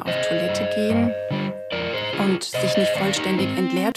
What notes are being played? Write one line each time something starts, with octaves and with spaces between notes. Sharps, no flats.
C3 C5 D#5
G3
G2
D3 G3
F2 A#4 D5
G#4 C5
D3 G#3 F4 G#4
C3 C5 D#5
C5 D#5
D#3 G#3 D5 F5
D#4 G4
G#2 C4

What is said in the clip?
auf Toilette gehen und sich nicht vollständig entleert